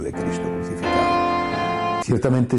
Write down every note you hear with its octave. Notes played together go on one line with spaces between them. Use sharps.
F2 F3 A3
F1 F2 F3 B3 D4 F4
A2 F3 G#3 C#4 F4 F#4